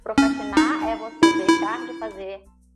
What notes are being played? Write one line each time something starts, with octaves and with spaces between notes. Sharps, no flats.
C#4
D#4
E4
E4